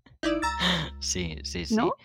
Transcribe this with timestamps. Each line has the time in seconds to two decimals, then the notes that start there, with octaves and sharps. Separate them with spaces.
0.23 G1 D#4 E4 D5
0.42 C#2 A#5 E6 A6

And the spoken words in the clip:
Sí, sí, sí.